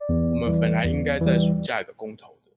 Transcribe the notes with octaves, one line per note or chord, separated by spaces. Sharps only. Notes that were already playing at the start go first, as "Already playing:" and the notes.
Already playing: D5
E2
E3 G3
E2
E3 G3